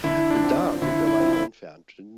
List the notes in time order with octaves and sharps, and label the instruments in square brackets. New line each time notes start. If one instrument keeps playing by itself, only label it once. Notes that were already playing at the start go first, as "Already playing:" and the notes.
[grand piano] D3 [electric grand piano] E4
[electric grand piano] D4
[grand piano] F3 C4
[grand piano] D3 [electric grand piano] E4
[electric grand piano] E4
[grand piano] F3 C4
[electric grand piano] E4